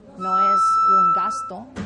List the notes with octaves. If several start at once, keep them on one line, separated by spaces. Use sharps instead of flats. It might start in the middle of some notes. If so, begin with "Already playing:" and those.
E6